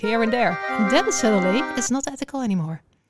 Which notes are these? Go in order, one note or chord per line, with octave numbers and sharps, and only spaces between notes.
A#4
C5
D#5
F5
G4 G5
D#5
C4 F5
G4 G5
G4 F5
D#5
C4 F5
D#4
G4 G5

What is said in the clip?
here and there, and then suddenly it's not ethical anymore.